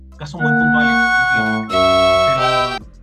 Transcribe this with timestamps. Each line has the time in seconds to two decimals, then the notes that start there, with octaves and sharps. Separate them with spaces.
0.41 A#3 F#5
0.81 C#6
1.34 A2
1.70 F#2 E5 C#6 E6
2.38 G4 D#5 G5